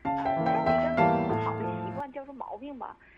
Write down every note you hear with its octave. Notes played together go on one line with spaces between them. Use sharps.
C#3 F5 A5
E5 G5
E3 A#3
E5 G5
E2 E5 G5
E3 G3 A#3 F5 A5
A2
F3 A3